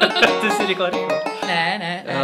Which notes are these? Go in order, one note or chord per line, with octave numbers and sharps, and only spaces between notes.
A4
D#3 F#3 C#4 F#4
G#4
F#4
D#3 F#3
D#5
A4
G#4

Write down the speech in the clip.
ty si řekla rychle. Ne, ne, ne.